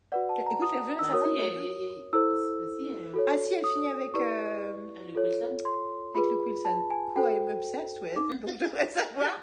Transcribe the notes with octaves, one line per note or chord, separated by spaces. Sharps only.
F#4 B4 D5 F#5
A5
A#5
D#6
E6
F#4 A#4 C#5 D#6
E4 A4 C5 E6
F#4 A4 C#5
D#6
E4 G4 B4 D5 C#6
F4 A4 C#5
C6
F4 G#4 B4 B5
A5
G#5
F#4 A4 C5 G5
D#4 D6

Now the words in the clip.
Écoute, je l'ai revu Bah, récemment. bah, si, elle- Ah si, elle finit avec, euh, le Wilson. avec Luke Wilson, who I am obsessed with, donc je devrais savoir.